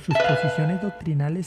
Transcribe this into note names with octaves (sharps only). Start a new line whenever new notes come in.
B4 E5 F5 G#5 A5